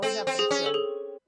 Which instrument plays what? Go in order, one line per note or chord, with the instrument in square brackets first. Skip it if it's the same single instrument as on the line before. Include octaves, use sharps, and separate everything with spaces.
[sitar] C4 [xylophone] A4
[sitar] C4
[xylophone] G#4
[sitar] C#4
[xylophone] A4
G#4